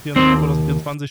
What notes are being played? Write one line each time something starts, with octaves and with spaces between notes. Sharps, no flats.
D#2 C4